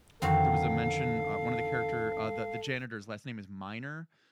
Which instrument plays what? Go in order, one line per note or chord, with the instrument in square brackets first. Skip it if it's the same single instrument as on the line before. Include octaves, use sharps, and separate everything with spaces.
[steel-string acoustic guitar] F2 D3 D#3 [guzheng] C4 F#4 [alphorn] A4 [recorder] F5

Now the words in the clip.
there was a mention. Uh, one of the character, uh, the the janitor's last name is Miner.